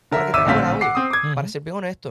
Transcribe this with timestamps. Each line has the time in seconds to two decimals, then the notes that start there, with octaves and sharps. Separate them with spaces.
0.12 D3 A#4 E5
0.33 G#1 E5 D6 E6 D#7
0.46 A#1 A2 D3 C4 F5 B6
0.81 F#5 D6 C7
0.95 C4 D#6
1.10 D6 G#6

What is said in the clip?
para que te haga el audio para ser bien honesto.